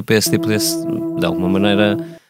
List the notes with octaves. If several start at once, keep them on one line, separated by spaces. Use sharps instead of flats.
E3 E4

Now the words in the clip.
o PSD pudesse, de alguma maneira,